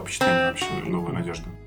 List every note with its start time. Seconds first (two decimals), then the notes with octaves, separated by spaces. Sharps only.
0.21 C4
0.61 F#4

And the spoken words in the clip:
впечатление вообще «Новая надежда»?